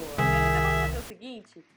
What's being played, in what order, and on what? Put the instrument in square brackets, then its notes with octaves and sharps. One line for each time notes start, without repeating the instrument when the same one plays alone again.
[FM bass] C2 [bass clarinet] D#3 [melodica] G#4 [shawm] E5